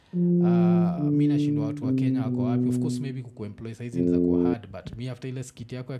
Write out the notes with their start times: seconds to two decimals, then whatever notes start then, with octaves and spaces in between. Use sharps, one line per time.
0.15 F3
0.98 D3
1.83 C3
2.25 B2
3.94 F2